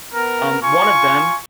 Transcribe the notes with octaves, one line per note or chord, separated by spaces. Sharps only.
B3 A#4
F4 G#5 C#6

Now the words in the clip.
Um, one of them,